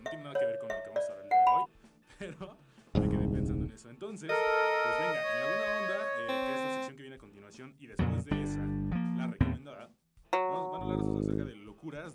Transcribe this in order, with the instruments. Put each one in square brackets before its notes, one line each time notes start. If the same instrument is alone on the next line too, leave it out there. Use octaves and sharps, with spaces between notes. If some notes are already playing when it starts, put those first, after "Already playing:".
[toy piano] E5
C#5
E5
D5
F#5
B5
[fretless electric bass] D#1 C2 G#2
[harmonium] A4 A#4 [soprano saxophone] D#5
[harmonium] C#5
[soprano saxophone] C4
[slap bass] F2 A#2 C#3 F#3
G1 G3 D4
F3 A#3
D#2 A2 B3 C4
[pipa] F#3
[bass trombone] G#1